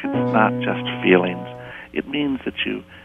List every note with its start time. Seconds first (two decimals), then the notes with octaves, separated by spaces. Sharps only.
0.04 C#4
0.13 B2 B3